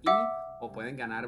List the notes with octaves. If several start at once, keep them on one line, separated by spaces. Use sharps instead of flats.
E5 F#5 D6 E6